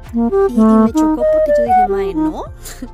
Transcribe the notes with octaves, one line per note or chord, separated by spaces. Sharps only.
A#3
G4
A3
D#4
D#5
D5
F#5
G4
D#4